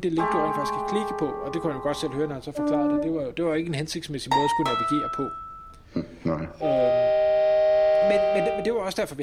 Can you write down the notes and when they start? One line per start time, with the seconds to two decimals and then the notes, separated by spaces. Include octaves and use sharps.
0.18 G#3 A3 G4
2.56 D4
4.31 A#5
4.66 E5
6.62 G4 D#5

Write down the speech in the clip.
det link, du rent faktisk skal klikke på, og det kunne jeg jo godt selv høre, når han så forklarede det, det var, det var ikke en hensigtsmæssig måde at skulle navigere på. Nej. Øhm, men, men, men det var også derfor, vi